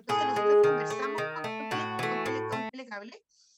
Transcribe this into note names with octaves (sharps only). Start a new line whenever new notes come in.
A2 G#4
G#3
D#3
A3
D#3
A3
A2 F#4
E3 A3
A2
A3